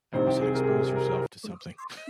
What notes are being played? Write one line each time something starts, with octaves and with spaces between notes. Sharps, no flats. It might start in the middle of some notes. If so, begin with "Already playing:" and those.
C2 C3 D#3 C5
G4
G#4
A#4
G#4
G4
G#4
A#4
A#4